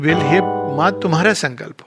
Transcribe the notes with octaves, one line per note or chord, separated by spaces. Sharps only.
G#2 G3 B4 F#5 C6 F#6